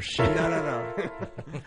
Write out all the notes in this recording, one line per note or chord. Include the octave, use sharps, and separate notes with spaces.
E4 F4 A4 A#4 C#5 E5